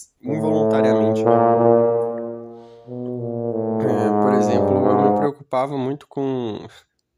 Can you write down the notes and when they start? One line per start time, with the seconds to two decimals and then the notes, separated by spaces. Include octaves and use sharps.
0.27 A2
1.25 A#2
1.57 A#2
2.87 B2
3.19 A#2
3.52 A2
3.84 G#2
4.50 G2
4.83 G#2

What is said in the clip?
involuntariamente. É, por exemplo, eu me preocupava muito com